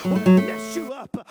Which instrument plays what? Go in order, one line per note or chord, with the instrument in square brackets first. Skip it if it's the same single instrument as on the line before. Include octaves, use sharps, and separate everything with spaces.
[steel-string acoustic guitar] F#3
A3
F#3
A3